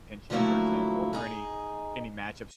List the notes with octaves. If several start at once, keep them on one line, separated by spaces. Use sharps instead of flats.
D3 F3 F#3 A3 A#3 E4
D#4 G#4